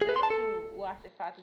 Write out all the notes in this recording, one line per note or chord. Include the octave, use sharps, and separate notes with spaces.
G#4
B4
C6
A5
A4